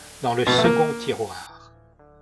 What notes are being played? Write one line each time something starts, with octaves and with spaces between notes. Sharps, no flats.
B2
B3
A3
A#3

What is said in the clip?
dans le second tiroir.